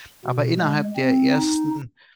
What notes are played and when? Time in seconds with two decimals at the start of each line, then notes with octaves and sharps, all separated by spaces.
0.25 B2
0.60 G#3
0.96 C4
1.33 D#4